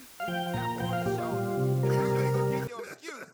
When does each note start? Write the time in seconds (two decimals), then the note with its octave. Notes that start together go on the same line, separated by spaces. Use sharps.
0.20 F5
0.28 F3 G5
0.54 A#2 A#5
0.80 F3 G5
0.93 F5
1.05 A#2 G4
1.18 F4
1.31 G3
1.57 C3
1.83 G3 A#4
2.08 C3
2.35 G3